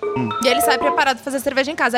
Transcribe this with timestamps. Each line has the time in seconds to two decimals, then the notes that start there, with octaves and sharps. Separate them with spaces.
0.03 G#4
0.16 A#5
0.31 E6
0.51 F5
0.63 A#4
0.81 F#4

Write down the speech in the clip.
Hum. E ele sai preparado para fazer cerveja em casa.